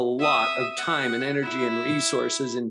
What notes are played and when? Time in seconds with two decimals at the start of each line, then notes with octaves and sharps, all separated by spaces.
0.19 E5 D#6
0.77 F#5
1.42 E4